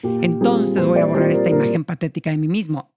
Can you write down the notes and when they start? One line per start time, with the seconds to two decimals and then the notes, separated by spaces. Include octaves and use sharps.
0.03 A#2 G4
0.41 G3 C4 F4 G#4
0.77 A#2 C5
0.96 D5
1.15 G3 C4 F4 C5
1.33 A#4
1.52 A#2 A#4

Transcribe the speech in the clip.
entonces voy a borrar esta imagen patética de mí mismo.